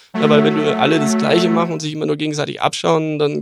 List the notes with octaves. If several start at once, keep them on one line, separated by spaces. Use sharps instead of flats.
F#3 A3